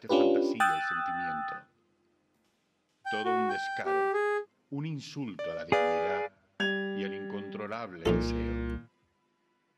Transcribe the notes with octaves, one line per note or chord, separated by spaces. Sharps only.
C#4 D4 F4 G4 B4
G5 D#6 E6 F#6 A6
G5
F#4
G5
G4
G#4
D5
G#4 B4 D5 F5
G3 G#6 F7
C2 F2 A#2 D#4 A4